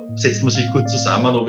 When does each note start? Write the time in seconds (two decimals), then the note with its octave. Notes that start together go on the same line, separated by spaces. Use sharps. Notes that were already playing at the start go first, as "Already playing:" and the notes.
Already playing: A#3 D#5
0.09 A2
0.24 G3
0.39 A2
0.55 C4 F5
0.70 A#2
0.85 A3 D5
1.01 A#2
1.16 F3 C5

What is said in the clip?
setzt man sich kurz zusammen, ob